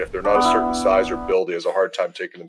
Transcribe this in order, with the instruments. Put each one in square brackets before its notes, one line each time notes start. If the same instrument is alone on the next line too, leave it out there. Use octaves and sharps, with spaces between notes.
[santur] D4
B3
E4